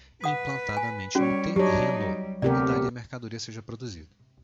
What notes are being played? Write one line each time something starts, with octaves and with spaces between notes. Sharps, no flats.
B4 F#5 D#6
G#5
G3 C#4 F#4 C#5
F#3 D4 D#4 G4 C#5
G3
D2 C3 B3 G4 A#4 D5